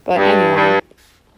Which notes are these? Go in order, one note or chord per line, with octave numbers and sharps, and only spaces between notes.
G2
G2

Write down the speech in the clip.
But anyway,